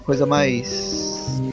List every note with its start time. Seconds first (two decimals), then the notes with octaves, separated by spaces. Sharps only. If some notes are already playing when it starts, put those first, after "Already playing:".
0.09 B4
0.37 G3
0.72 G4
0.92 D#4
1.27 C3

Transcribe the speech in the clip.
coisa mais